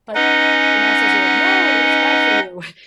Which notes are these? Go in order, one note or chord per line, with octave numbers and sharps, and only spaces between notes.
C#4 D#4 B4 D#5 F#5